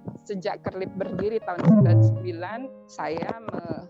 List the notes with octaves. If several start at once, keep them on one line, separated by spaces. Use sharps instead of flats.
E3
A3
G#3
C3
A2